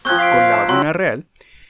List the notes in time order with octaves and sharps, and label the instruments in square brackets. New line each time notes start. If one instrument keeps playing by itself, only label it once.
[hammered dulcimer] F3 C4 [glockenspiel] C#6 F#6 G#6
[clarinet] F5 [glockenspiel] C6 B6 D7
[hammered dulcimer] A5 A#5
[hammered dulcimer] F#3 C4 F#4 [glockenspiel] C6 F#6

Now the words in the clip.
con la vacuna real,